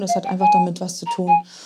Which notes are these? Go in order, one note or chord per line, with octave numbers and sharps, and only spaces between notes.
F5
G5
G#5
A#5
G#5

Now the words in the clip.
Das hat einfach damit was zu tun,